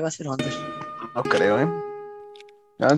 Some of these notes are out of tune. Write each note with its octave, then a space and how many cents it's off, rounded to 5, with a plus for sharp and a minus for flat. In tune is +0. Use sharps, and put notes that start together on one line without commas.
D#5 -35
G#4 -10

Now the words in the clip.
Va a ser under. No creo, ¿eh? Ah,